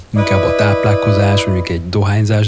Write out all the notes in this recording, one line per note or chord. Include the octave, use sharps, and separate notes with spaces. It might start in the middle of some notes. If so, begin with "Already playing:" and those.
E4 B4 D5 D#5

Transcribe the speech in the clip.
inkább a táplálkozás, mondjuk egy dohányzás,